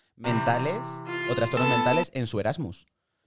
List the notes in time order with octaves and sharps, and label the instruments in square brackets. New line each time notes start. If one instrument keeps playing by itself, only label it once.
[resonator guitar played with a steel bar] C3 E3
[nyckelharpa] F4
[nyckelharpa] B3 [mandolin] A4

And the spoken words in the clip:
mentales o trastornos mentales en su Erasmus.